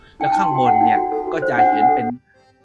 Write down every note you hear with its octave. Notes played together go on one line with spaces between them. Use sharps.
D#4 G5
D#4 A5
C6
F#4 G5
A4 F#5
G5
D#4 F#5
F#4
A4
F#4
C5
D4 F#5
D4
F#5
A4